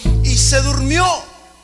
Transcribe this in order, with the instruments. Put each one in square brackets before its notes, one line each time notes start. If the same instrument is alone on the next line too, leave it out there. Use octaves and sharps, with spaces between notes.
[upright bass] A1